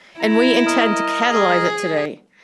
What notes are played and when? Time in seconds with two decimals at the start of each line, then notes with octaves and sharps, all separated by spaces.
0.20 E4 A#5
0.66 A#4 D#5
1.30 G#4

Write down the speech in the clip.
and we intend to catalyze it today